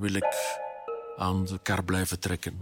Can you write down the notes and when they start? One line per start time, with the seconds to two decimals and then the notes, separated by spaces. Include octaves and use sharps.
0.22 C5 D5 D#5 F5 G#5 A5
0.88 A#4